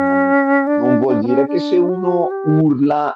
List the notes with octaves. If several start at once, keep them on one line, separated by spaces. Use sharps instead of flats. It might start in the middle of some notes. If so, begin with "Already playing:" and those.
Already playing: C#4
D4
D4
B3
C#4
D4
F#4
G4